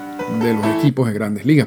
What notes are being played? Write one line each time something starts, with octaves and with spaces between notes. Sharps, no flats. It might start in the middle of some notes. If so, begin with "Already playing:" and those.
Already playing: G2 F#5
B4
A4
E3 A3 E4 A4